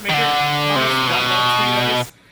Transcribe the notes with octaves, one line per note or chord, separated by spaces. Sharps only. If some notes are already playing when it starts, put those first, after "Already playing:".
D#3
D3
C3
B2